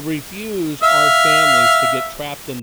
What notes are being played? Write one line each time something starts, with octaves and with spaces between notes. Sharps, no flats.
E5 F5